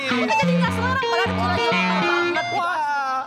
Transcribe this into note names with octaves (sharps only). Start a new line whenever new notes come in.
B3
A5
F3
F#2
A#4
F#2
A#4
F#3
F4
F5